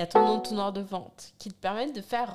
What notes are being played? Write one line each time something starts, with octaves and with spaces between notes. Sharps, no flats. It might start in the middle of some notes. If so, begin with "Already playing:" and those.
F#3 B3 A4